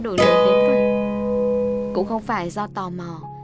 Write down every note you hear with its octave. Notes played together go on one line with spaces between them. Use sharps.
G#3 B4 D#5